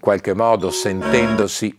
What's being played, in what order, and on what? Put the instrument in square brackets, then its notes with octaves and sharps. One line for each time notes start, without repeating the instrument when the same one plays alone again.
[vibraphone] F#4 A#5
[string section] D2 G#6 [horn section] C#4 E4 A#4 [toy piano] C#5 D#5